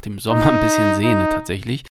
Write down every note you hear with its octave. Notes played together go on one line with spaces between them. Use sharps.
D#4
D#4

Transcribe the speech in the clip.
dem Sommer ein bisschen sehne tatsächlich.